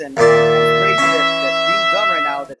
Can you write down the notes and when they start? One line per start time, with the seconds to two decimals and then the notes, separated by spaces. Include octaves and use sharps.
0.17 D#2 A#2 D5 E5
0.98 E3 C#4